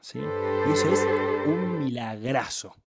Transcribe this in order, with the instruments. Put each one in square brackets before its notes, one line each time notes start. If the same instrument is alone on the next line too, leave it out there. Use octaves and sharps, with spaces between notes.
[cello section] G2 D4 G4 A4 B4 C5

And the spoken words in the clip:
¿sí? Y eso es un milagrazo.